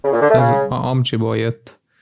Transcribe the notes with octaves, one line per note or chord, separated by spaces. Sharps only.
C#3
A#2
D3
A3
C#3